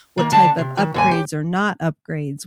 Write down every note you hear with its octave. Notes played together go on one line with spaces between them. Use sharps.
D#3 A#3
D3 D4 A5
C3
D#3
D#2 G#2 G#5
G4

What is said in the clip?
What type of upgrades or not upgrades?